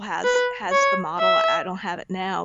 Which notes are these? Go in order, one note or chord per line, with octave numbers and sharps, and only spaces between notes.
B4
C#5
E5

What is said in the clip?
has has the model. I don't have it now,